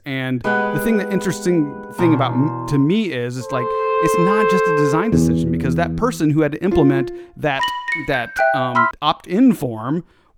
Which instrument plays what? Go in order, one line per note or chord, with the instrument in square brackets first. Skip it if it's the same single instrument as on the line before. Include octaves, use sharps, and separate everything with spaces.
[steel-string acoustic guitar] G#3 B3 G4 [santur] B4 F#5
[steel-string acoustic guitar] E2 B2 [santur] A#4 C5
[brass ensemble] A4 C5
[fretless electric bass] E2
[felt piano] F4
[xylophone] B5 A#6 F#7
A#6 C#7
G6
E5 G5 F#6 G6
B5 C6 E6 F6 B6